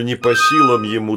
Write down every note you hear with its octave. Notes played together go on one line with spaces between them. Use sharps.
D#6
E6
G6
D#6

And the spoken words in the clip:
не по силам ему